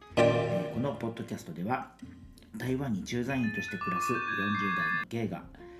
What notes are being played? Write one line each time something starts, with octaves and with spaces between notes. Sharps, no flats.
A#2 D#3 F4 G4 D5
D#7
A6
D#7
F#6
D6
C#6
G6
G#6
G6
C7
A6